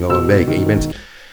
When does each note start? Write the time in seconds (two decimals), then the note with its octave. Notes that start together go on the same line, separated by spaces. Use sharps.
0.10 B2 E6
0.29 B2
0.48 D#3
0.66 D#3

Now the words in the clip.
wel een week. En je bent